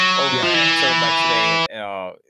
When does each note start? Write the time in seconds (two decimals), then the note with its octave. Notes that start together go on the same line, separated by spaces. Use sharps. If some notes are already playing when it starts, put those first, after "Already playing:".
Already playing: F#3
0.43 F3
0.54 E3